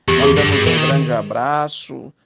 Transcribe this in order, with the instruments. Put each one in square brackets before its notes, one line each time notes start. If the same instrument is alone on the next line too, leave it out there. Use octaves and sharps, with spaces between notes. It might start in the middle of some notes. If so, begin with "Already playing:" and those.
[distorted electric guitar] E2 [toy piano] G4
[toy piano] G#4
[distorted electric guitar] G2
G2
[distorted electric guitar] E3 [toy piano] A#4
[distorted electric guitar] D#3